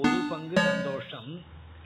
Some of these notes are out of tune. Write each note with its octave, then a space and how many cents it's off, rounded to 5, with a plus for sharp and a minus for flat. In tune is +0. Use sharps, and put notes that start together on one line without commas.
B3 +5 D4 +10
F3 +0 G#3 -25 C#5 +20